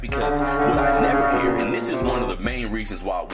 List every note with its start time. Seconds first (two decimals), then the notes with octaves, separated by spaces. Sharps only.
0.12 C#3
0.20 D3
0.39 C#3
0.57 D3
0.76 C#3
0.94 D3
1.12 C#3
1.31 B2
1.43 A#2
1.55 A#2
1.92 C3
2.04 B2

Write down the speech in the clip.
Because what I never hear, and this is one of the main reasons why I